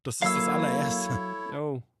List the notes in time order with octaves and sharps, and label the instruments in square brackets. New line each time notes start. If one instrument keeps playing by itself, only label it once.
[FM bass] F#3 [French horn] A#3 [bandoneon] E4 A4 C#5 [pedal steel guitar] F5 E6